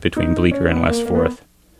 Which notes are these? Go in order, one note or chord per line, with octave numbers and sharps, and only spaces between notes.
D#4
C#4
B3
A#3
A#3
B3